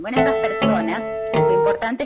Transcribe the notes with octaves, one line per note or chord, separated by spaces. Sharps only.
C4 A4 E5 F#5
D2 C#4
D#2 D#3 A#4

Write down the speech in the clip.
Bueno, esas personas lo importante